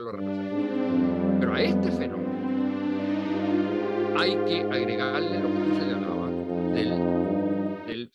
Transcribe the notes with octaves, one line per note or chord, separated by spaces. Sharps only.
G2 D4
G#2 C4
F2 G3
B3
G2 C4
D4
G2 D#4
G2 F4
G#2 G4
F4
F4
G2 D#4
F2
F2 D#4
F2
G2 D#4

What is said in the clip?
lo representan. Pero a este fenómeno hay que agregarle lo que tú señalabas del, del